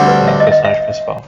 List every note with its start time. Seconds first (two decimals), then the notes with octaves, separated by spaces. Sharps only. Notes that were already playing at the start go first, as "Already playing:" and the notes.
Already playing: D2 D3 G3 C4
0.08 B4
0.28 E5
0.40 D#5
0.47 E5
0.52 D#5
0.65 E5